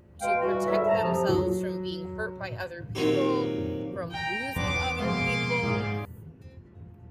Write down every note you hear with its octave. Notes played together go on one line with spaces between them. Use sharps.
B2 G#3 F5 G5
E3 G3 F#4
G#2 D3 G3 C#5 E5
A3 A5 A#5
C3 F3 F#3
F#3
A#2 D#3 F#3 C4 D#4 G4
G5 A#5
E2 B3 C6 D6
B2 F3 G#3 A#3 G#4 F5 C6 D6
G#2 G#4 D5 F5